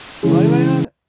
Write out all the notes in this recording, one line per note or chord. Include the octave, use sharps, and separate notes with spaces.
C#3 E3 G#3